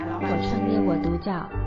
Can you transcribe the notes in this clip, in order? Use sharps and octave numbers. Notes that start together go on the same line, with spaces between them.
G2 D4 G4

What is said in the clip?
我创业我独角，